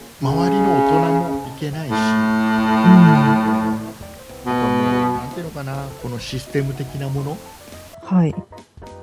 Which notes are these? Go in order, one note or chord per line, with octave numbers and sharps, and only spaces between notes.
C#3
A2
B2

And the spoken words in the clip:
周りの大人もいけないし、うん。えーあとはもうなんていうのかなこのシステム的なものはい。